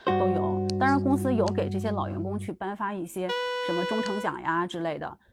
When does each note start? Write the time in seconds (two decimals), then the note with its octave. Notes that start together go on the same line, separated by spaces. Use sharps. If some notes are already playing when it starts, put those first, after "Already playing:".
0.07 G2 F#4 C5
3.29 B4